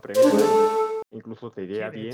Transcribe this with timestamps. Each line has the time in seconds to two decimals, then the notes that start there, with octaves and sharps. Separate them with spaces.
0.15 C5
0.23 D4
0.31 G#3
0.40 A4